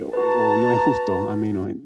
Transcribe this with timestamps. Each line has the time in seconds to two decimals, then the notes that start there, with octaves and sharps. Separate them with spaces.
0.13 F#4 B4 A5 A#5